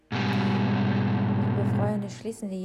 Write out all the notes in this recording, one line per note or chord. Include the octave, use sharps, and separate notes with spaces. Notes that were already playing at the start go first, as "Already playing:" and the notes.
G#2 B2 G3